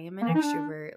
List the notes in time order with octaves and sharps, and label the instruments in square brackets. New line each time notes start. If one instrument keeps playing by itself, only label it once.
[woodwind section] A#3
E3
D#4
D4